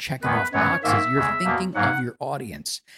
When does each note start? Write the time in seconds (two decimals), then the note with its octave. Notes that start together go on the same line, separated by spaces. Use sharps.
0.22 E2 D#3 G#3 B3 B4
0.53 F#2 E3 G#3 B3 C#5
0.83 G#2 D#3 A#3 E5
1.14 E2 C#3 G#3
1.44 E2 B2 A#3
1.74 G#2 F#3 A#3 F#5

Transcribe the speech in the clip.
checking off boxes. You're thinking of your audience